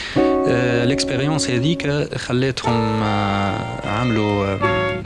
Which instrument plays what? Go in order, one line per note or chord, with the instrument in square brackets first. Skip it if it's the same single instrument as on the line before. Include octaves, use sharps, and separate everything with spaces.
[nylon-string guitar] C#4 D#4 F#4 C#5
[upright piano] A4 A#4 D5
[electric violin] F5 G5
C5 D#5
[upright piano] F#3 A5 [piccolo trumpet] C#5 [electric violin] F5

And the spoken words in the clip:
ال expérience هذيك خلاتهم آه، عملوا